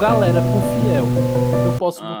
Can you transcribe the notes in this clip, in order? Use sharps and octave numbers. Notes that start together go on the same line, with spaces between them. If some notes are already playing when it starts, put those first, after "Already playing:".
B2 D5
B2
E5
B2
B2 D5
B2
B2
B2 C5
B2 B4
B2 D5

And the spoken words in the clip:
galera pro fiel. Eu posso Ah.